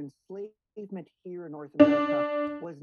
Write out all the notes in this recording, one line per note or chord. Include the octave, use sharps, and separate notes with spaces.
D4